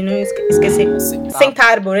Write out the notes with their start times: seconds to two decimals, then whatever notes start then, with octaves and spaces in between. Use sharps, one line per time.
0.09 C5
0.23 A#4
0.36 G#4
0.50 D#2 F#4
0.68 D#2 G#4
0.86 C#4 F#4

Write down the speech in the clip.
Não esqueci. É.